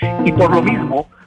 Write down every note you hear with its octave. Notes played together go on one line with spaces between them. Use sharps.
A#2 F3
D#3 B3
A#2 D3
B2 B3
D3
B3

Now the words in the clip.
Y por lo mismo,